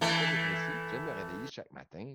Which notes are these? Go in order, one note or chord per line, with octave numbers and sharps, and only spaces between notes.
E3 A3